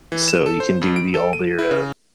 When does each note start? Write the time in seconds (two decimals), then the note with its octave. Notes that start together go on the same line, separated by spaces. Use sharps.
0.12 E3
0.28 E7
0.46 A4
0.60 C5
0.81 F2
0.96 D7
1.14 A4
1.33 D#7
1.59 E4
1.71 C#3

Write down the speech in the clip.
So you can do the all their uh,